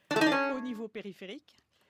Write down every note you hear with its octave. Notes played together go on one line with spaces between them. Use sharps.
D4
A3
D#4
D4
C#4